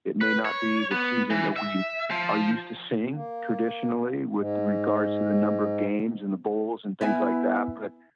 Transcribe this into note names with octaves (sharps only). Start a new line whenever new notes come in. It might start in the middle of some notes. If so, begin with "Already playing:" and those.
B4
C#5
B3
E3
E5
F3
A#3
G#2
B3 E4 G#5